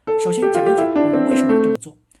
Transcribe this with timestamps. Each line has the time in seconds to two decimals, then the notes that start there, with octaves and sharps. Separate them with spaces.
0.07 A4
0.42 G4
0.55 F4
0.66 G4
0.78 E4
0.96 D4
1.13 C4
1.31 C4
1.49 A3